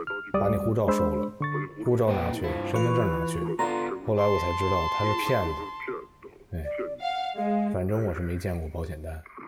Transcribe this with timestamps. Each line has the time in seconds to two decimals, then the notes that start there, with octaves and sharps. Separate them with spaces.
0.07 F6
0.34 C#2 G3 D5 D#6
0.88 G#3 D4 C5 B5 E6
1.41 D3 C#6 A6
2.07 A#2 B3 D#5 G5
2.44 G2 F3 E4
2.74 E3 F4 B4 C#6
3.59 D3 B3 F4 A#5 C6
4.19 A5 C6
6.64 D5
7.01 F5 F#5
7.36 G#3 F5